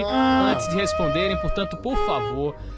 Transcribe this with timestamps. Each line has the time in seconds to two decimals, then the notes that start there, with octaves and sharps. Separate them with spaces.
0.10 C4
0.57 D#5
1.91 G#4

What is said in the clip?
Ah. antes de responderem, portanto, por favor,